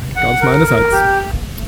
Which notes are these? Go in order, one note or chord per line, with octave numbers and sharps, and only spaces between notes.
F#5
A#4
A#4
G4